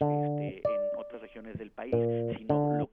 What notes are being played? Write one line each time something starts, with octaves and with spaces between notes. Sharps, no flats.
D3
D5
A#2
D3